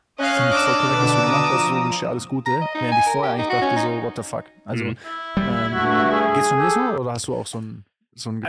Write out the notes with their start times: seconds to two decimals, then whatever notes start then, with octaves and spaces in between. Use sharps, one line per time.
0.18 C#4 C#5 D#5 F5 F6 F#6
0.51 D4 D6 E6
0.91 B2 D3 B4
1.22 A#5 D#6
1.52 F3
2.46 A#5
2.61 D#5
2.74 D#4
2.92 G#5
3.07 A#4
3.23 G4
3.38 D#4
3.50 F#4
3.62 C#4
3.76 D#4
5.05 E4
5.37 G3
5.73 G2 A3 F#4
6.11 G#4
6.57 G4 A4